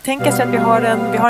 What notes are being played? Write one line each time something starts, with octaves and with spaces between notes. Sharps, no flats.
B2 G3 B3 F5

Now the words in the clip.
tänker sig att vi har, en, vi har